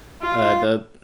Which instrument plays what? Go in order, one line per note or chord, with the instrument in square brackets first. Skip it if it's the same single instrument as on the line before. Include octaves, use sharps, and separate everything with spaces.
[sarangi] F4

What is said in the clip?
Uh, the